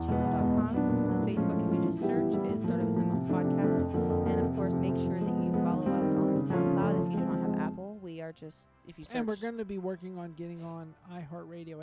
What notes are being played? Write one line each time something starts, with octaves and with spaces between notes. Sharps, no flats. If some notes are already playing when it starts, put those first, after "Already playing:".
Already playing: E2
B2 G#3 B3
E2
B2 G#3 B3
A#2
F#3 B3 D4
A#2
F#3 B3 D4
A2
F3 G#3 C#4 F4
A2
F3 G#3 C#4 F4
E3
G3 B3 E4 G4
E3
G3 B3 E4 G4
A2
F3 A#3
A2
F3 A#3
C3
F3 A3 D4
C3
F3 A3 D4
F2
D3 F3 A#3
F2
D3 F3 A#3
C3
F3 A3
C3
F3 A3
F3
G#3
B3
F3
G#3 B3
D#3
G3 C4
D#3
G3 C4
C#3
F3 A3 C#4 F4
C#3
F3 A3 C#4 F4
F3
G#3 C4
F3
G#3 C4